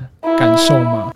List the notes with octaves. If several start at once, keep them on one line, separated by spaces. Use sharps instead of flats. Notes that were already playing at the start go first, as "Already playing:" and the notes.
E4